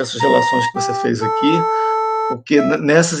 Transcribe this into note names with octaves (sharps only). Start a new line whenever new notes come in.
A#5
G4
A4
E5